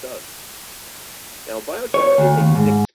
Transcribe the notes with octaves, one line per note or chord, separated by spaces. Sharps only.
C#5
D2
D#2
G#2